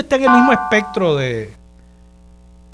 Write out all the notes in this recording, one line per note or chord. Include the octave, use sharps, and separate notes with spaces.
F#5 A5 C6 D6 F#6 G6